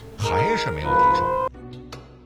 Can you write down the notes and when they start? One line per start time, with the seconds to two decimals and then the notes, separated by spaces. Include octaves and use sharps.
0.23 G#2 D#3 G#3 A#4
0.80 G#1 G#2 F3 B4
1.09 C5